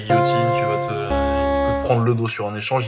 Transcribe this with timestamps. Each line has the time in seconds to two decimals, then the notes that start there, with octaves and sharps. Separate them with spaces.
0.10 C#3 F4 C5
1.10 C#2 C#4